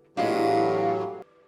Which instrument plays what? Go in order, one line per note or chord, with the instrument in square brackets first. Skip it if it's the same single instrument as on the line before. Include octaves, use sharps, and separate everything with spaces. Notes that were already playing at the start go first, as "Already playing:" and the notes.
[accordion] A2 E3 F#3 [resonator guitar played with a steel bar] G#3 B3 D4 [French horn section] G4 [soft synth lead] F5